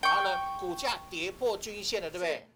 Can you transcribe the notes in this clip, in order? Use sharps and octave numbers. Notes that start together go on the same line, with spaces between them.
G5 C#6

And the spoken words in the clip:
然后呢，股价跌破均线了，对不对？